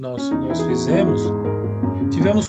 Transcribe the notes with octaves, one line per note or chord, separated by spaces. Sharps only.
C#4
E2 D#4
E3 E4
G#4
E2 F#4
E2 E4
F#4
G#2 G#4
G#2
G#2 A#4
G#2
F#2
C#3
F#2